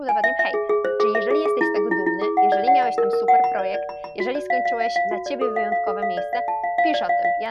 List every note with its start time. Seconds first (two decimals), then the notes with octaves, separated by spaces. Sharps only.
0.09 G#5
0.24 E5
0.39 E5
0.54 G#4
0.69 G#4
0.85 C5
1.00 G#4
1.15 E5
1.31 G#4
1.46 G#4
1.61 E4
1.76 G#4
1.91 E4
2.07 E4
2.21 G#4
2.37 F#5
2.52 D5
2.67 F#5
2.83 B5
2.98 A#4
3.13 A#4
3.28 F#5
3.44 B5
3.59 D5
3.74 D5
3.89 B5
4.04 B5
4.20 F#4
4.35 D5
4.50 F5
4.65 F5
4.81 F5
4.96 F5
5.11 F#4
5.26 D5
5.41 A4
5.56 F5
5.72 F5
5.87 A4
6.02 F5
6.17 D5
6.33 F5
6.48 A5
6.64 F5
6.78 F5
6.94 D5
7.09 F5
7.25 F5